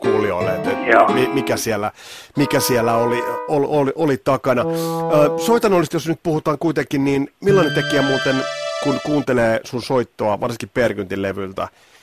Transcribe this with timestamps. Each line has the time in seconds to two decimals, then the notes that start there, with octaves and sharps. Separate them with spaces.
0.04 F4 G4 G#4 A#4 C#5
0.40 D3 D#3 F#3 A3 E5
0.64 A#3 C4 C#4 G5
1.08 A#3 C#4 E4 G#4 C#5 G5
2.38 D#4 B4
4.60 E3
7.48 D3 D5 E5 G6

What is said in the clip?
kuulijoille, että, että mi, mikä, siellä, mikä siellä oli, oli, oli, oli takana. Ö, soitanollista, jos nyt puhutaan kuitenkin, niin millainen tekijä muuten, kun kuuntelee sun soittoa, varsinkin Perkyntin levyltä,